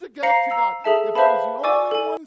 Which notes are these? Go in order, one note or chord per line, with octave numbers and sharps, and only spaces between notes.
C5 F5 A#5 A#6 C7 C#7
A#5 E6 C7
G#4 A4 E5 A5
B4 C5 E5 F5 A5 B5
D5 G#5 C#6 D6 E6
A4 G#5